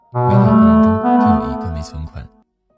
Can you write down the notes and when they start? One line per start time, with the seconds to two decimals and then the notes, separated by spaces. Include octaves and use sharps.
0.15 B2
0.30 G3
0.44 A3
1.04 B3
1.18 A3